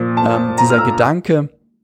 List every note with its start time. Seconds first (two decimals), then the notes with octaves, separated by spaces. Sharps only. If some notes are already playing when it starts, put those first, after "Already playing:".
Already playing: A#2 F3
0.17 A5
0.58 A#5
0.70 F6
0.78 E6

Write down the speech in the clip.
ähm, dieser Gedanke,